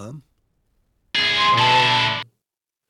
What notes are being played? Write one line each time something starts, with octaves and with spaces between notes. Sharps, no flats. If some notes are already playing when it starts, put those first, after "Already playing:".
C2 G#4
C6
D3 E4 A5